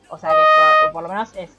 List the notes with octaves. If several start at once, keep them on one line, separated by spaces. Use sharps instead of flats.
D#5